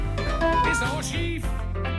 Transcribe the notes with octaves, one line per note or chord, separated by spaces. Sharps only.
D5
D#5
E4
B4
A#4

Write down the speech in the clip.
das ist auch schief,